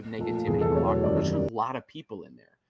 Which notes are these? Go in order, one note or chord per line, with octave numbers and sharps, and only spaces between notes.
A#2 F3 A3
E2 C3 E3 G3 G#4
A4
E2 B2 F#3 A3 C#5
F#2 D#3 G3 D5